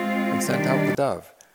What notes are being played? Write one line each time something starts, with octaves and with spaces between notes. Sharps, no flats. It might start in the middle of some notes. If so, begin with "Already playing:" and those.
Already playing: G#3 C4 F4
D#3 G3 D4 G4 D5